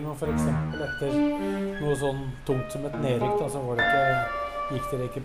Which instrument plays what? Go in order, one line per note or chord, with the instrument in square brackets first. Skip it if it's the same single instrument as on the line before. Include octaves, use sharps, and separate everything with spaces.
[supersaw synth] D#2
F#6
D4
G3
G#6
[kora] D#5
A#2
G#3
[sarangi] F5 [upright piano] A6
[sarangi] D5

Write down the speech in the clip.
noe f.eks. etter noe sånn tungt som et nedrykk? Da, så var det ikke Gikk dere ikke